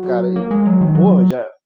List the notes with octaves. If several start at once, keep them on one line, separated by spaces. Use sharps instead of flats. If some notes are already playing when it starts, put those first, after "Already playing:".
Already playing: F#3
A#3
G#3
F#3
D#3
F#3